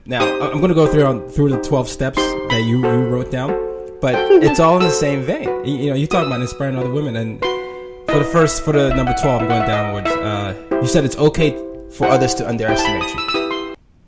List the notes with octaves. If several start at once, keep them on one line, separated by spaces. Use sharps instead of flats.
D#4 G4 C5 D#6
D#4 G4 C5
D#4 G4 C5
D#4 G4 C5 C6
B5
F#4 A4 C5
F#4 A4 C5
F#4 A4 C5 G5
A5
F#4 A4 C5 E6
F#4 B4
F#4 B4 D#6
E6
D#6
F#4 B4
F#4 B4 C6
E4 B4 D#5
E5
E4 B4 D#5
E5
F#5
E5
E4 B4 E5
F#5
E5
D#5
E4 B4 E5
E4 G4 C5
E4 G4 C5
E4 G4 C5 F#5
E4 G4 C5 G5
A5
B5
D#6
E6
E6
E4 G4 B4 D#6
C6